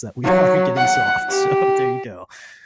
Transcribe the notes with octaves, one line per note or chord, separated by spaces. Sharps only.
F#3
F#5
G4